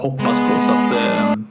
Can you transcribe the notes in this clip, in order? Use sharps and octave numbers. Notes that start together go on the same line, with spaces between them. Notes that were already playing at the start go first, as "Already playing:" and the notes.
G#3 B3
D4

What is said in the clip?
hoppas på så att